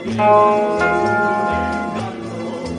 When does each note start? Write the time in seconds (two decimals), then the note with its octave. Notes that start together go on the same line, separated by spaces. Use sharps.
0.19 G#3
0.80 F4